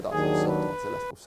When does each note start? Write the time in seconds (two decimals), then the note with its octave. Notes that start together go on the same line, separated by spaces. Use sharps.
0.11 D#2 D#3 F#3 D4 G#4
0.48 B4